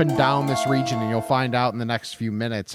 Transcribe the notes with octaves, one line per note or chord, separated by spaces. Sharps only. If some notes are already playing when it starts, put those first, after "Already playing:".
Already playing: E4
G5
A3
A3
F5
E4
A3